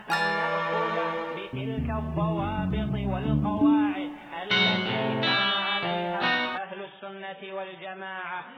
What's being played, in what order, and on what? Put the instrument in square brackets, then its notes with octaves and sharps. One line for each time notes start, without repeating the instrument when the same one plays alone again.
[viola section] E3 A#4 D5 [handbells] G#5 F6 A6
[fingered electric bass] C3
D#2
E3
F#1
F#2
C#2
C2
D2
G2
D4
[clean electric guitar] G#2 B2 F#3 F#5 C6
A2 C3
G3 E4
F3
B3 D#4 F#4